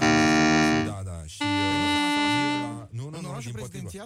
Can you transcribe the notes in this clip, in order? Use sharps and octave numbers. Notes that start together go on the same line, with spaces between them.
D#2
D4